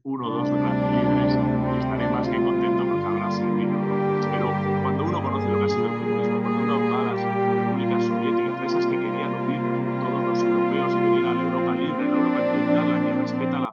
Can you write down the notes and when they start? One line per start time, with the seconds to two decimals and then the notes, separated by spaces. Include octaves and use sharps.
0.25 D2 C3 G3 D4
1.63 C4
1.97 D4
2.31 F4
3.01 G2 D3 G3 A#3
3.70 G4
5.07 G#4
5.76 A#2 G3 A#3
6.45 G#4
7.14 G4
7.82 F4
8.51 C3 G3 A#3
9.89 F4
11.27 A#2 F3 C4
11.96 D4
13.32 C4